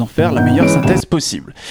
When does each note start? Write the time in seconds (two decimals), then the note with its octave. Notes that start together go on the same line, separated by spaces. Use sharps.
0.18 A#2
0.35 G1 D#3 F#5 G6
0.60 E3 G#3 C#4 B4 C#5 D7
0.83 A1 D2 A#2 G3 E7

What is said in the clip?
en faire la meilleure synthèse possible.